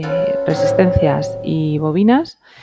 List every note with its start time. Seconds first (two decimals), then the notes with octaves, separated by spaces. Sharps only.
0.03 C#4 F4 F#4 A4 B4
0.50 A2 C3 D#3 F#3